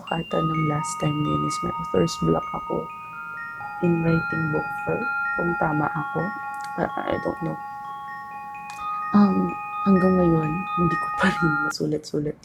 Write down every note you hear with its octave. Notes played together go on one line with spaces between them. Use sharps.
F7
D#6
C#7
A#5
F7
D#6
C#7
A#5
F7
D#6
C#7
A#5
D#7
F6
A#6
G#5
D#7
F6
A#6
G#5
D#7
F6
A#6
G#5
G#5
C#6
A#6
G#5
G#5
C#6
A#6
G#5
G#5
C#6
A#6
G#5
D#7
D#6
A#6
G#5
D#7
D#6
A#6
G#5
D#7
D#6
A#6
G#5
F6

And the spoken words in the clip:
kata ng last time din is may author's block ako in writing book for kung tama ako. I don't know. Um, hanggang ngayon, hindi ko pa rin masulat-sulat